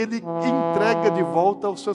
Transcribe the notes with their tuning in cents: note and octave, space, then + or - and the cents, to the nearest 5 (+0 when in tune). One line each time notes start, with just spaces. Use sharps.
E3 +25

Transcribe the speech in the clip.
ele entrega de volta ao seu